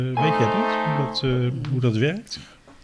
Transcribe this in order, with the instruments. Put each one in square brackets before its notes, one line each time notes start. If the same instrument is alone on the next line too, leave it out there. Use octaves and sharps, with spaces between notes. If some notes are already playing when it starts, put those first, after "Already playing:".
[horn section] A3 [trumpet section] D#4 [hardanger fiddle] C5 [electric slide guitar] G#5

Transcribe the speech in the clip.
weet jij dat? Hoe dat, eh, hoe dat werkt?